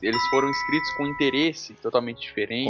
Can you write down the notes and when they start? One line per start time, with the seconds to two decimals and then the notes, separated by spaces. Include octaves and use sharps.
0.13 B5 E6 B6
0.33 C#7
0.53 B6
0.73 B6